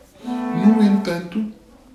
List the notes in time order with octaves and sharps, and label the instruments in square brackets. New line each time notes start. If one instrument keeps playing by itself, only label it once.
[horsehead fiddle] A3 [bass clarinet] B3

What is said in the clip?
no entanto,